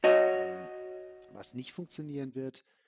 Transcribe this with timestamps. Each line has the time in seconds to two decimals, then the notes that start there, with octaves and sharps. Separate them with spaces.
0.04 F#4 C#5 D#5